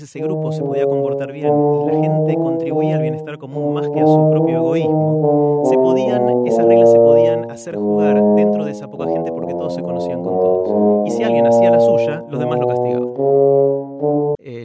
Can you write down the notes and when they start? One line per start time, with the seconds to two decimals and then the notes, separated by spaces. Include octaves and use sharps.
0.17 D#3
0.59 C#3
1.43 D3
1.85 D#3
2.27 E3
2.69 D#3
3.53 D3
3.95 D#3
4.37 E3
4.79 D#3
5.21 D3
5.63 C3
6.05 B2
6.46 A#2
7.73 G#2
8.98 E2
9.40 F2
9.82 F2
10.24 F#2
10.66 G#2
11.08 A#2
12.34 B2
13.18 C#3
14.01 D3